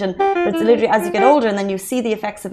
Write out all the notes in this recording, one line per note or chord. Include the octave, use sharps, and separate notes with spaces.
G4
F4
E4
D4
F4
G4